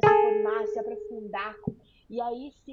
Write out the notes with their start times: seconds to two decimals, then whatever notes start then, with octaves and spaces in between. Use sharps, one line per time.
0.03 G#4 A4